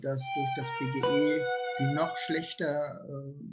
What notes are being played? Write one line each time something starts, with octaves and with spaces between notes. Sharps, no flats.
G5
A#4
B4 F#5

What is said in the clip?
dass durch das BGE sie noch schlechter äh,